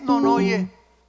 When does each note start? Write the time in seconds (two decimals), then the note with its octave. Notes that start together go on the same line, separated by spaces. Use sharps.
0.09 C#4
0.23 G4
0.37 F#3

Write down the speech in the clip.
No, no oye.